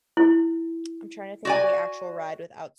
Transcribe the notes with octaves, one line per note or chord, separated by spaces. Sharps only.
E4
F#4 D5 G#5